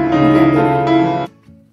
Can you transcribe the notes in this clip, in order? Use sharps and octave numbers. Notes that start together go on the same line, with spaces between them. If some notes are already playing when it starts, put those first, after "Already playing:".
Already playing: D2 C#3 E4 F4
C#3 D#4
E4
A3 F4
E4
E3